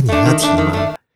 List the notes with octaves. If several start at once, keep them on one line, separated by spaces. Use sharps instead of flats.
A3 D4
D#3
A3 D4
D#3
A3 D4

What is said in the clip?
你还要提吗？”